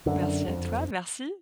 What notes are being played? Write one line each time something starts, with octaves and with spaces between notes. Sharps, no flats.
F#2 D3
F2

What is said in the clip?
Merci à toi, merci.